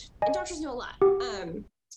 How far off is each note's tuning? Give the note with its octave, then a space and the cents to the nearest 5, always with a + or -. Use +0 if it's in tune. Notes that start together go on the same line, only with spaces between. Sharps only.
D#5 -20 G#5 +0
G4 +0 F#5 +0